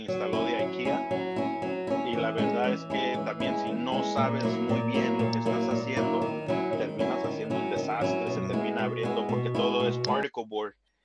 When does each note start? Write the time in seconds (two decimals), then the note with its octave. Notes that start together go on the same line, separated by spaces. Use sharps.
0.08 F#3
0.33 C#4 E4
0.59 F#3
0.85 C#4 E4
1.11 F#3
1.36 C#4 E4
1.62 F#3
1.87 C#4 E4
2.13 E3
2.38 G#3 C#4 E4
2.64 E3
2.90 G#3 C#4 E4
3.14 E3
3.40 G#3 C#4 E4
3.67 E3
3.92 G#3 C#4 E4
4.17 A#2
4.43 F#3 A#3 E4
4.69 A#2
4.94 F#3 A#3 E4
5.19 A#2
5.45 F#3 A#3 E4
5.71 A#2
5.97 F#3 A#3 E4
6.22 D#3
6.48 F#3 C#4 E4
6.73 D#3
6.99 F#3 C#4 E4
7.24 D#3
7.50 F#3 C#4 E4
7.76 D#3
8.01 F#3 C#4 E4
8.27 B2
8.53 G#3 B3 E4
8.79 B2
9.03 G#3 B3 E4
9.29 B2
9.55 G#3 B3 E4
9.80 B2
10.07 G#3 B3